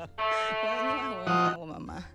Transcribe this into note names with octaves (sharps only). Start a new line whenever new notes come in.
A3
F3 D#5 F#5